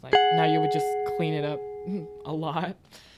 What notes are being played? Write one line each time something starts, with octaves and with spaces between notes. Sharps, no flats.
G#4 F#5